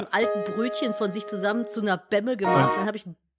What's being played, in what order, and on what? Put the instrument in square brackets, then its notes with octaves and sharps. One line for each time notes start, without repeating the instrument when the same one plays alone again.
[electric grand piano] G#4 D#5
[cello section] D#4 F#4 [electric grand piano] A#4 F5 A#5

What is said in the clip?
dem alten Brötchen von sich zusammen zu einer Bämme gemacht. Und- dann habe ich